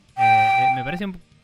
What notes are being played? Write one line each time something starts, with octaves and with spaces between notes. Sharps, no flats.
G5